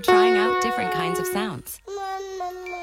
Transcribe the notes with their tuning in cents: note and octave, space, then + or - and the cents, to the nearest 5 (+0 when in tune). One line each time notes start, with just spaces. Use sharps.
F#4 -20